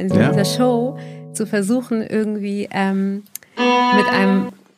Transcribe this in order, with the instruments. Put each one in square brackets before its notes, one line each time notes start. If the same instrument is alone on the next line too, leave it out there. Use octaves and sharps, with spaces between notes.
[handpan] D#3 A3 B3 C#5
[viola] B3